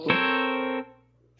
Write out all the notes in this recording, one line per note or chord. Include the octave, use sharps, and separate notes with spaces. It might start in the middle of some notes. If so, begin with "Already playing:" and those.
C4 A4 A#4 C5 C#5